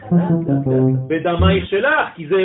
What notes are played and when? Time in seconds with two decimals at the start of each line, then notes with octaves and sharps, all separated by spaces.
0.11 F3
0.29 E3
0.48 C#3
0.66 C3
1.39 F2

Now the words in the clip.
לאט לאט לאט. בדמייך שלך, כי